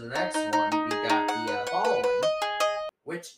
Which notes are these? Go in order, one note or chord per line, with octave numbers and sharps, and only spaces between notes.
D#4
D#4
D#4
D#4
G#4
D#4
F#5
B4
F#5
B4
B4
D#5
G#4
D#5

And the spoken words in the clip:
the next one, we got the uh, following, which